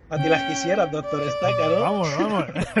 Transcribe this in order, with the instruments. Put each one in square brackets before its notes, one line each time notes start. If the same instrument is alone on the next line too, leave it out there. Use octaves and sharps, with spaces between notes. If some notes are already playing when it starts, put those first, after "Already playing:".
[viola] C#4 G5
D5